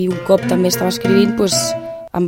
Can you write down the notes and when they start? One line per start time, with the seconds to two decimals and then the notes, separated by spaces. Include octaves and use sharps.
0.11 F3
0.38 A#3
0.43 B3
0.73 A#3
1.05 A#3
1.52 E4